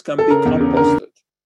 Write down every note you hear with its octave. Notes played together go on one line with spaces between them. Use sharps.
A4
C#3 A#4
E2
C#3
D3 A#4